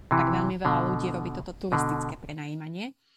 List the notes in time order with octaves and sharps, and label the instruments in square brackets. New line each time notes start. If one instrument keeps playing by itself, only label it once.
[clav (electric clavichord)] C3 E3
B2 D3
B2 D3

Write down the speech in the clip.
tak veľmi veľa ľudí robí toto turistické prenajímanie.